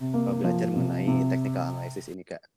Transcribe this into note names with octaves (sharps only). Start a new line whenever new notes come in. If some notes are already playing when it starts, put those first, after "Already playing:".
Already playing: C3
A#3
F3
C3
C3